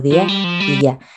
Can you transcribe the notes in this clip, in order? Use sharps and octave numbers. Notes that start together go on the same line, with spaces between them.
F3
G3
F3
G3